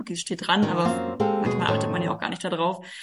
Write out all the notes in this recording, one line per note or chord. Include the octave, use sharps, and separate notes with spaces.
D#3
F#2 A#3 C4 F4 C5 F5
G#3 C4 G4 A4 F5
D#2 B2 G#3 G#4
F#2 A2 D#3 A4 C5 C#5